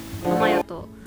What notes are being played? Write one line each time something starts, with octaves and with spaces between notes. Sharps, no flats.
D3 F3
F3 A3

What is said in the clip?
まあ、マヨと